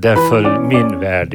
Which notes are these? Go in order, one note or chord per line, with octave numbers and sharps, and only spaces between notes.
E3 B4 B5
C#4 D5 D6
C#4 D5 D6